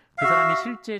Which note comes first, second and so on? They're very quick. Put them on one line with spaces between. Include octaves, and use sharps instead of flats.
F5 E5 F#4